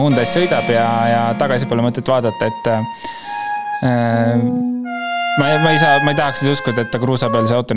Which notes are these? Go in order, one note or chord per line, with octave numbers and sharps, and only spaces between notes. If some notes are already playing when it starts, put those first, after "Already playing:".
F3 G#3 A#4 C#5 F5
A#5
G#5
B3
F5
G#5
C5
C#5